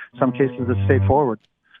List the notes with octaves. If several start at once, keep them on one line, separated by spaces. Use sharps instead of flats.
B2
G2